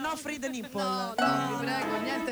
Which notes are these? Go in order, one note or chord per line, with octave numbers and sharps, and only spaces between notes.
C#3 B3 C#4 E5 F#5
F3 G#3 D#4 E4 A4